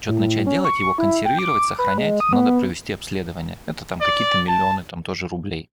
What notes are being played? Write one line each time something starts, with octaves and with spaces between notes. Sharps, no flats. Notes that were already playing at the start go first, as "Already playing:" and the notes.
A2
C#4
C#6
E4
G5
D6
B4
G#3
D#6
B3
D5
A5